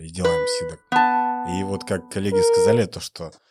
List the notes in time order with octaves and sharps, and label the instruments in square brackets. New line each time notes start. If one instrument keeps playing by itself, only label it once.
[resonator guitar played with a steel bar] B4
B3 A5
[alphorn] A#4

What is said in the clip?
и делаем сидр. И вот как коллеги сказали, то, что